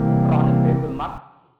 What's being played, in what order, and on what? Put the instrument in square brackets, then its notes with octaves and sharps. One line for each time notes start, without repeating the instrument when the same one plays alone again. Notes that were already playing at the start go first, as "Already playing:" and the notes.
Already playing: [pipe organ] C3 E3 G3 A#3